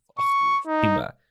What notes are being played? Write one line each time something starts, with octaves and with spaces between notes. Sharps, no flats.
C#6
D#4